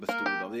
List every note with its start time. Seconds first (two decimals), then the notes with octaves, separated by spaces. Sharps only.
0.09 A#3 A#4
0.26 G4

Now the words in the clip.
bestod av. Det